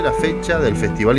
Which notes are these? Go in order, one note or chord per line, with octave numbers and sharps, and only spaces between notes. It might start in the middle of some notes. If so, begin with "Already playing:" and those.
Already playing: A4
F#3 B3 D4
F#2
E3
B3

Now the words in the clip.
la fecha del Festival